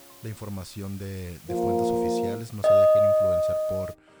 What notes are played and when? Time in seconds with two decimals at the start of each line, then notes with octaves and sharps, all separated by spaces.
1.49 F3 A#3
2.64 D#5